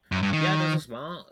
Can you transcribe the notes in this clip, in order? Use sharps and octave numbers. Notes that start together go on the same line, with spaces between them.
F#2
G2
D#3